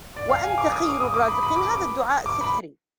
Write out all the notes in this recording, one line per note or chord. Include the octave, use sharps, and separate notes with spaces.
D5
F5
G#5
D6
D#6
D6
D#6
D6
B5
B5
D6
D6
D6
B5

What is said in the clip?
وأنت خير الرازقين، هذا الدعاء سحري،